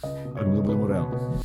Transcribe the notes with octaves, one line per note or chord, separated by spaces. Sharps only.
C#2 D#5
B2
C#5
C#2
B2 B4
B2
B2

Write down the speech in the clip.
Ako da budemo realni.